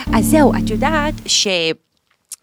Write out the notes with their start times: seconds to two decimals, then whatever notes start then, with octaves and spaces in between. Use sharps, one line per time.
0.07 D1 D4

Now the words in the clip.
אז זהו, את יודעת ש...